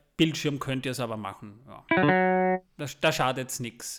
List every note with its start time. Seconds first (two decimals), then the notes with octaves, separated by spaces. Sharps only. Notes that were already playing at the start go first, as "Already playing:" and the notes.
1.91 E4
1.97 F#3
2.03 D3
2.09 F#3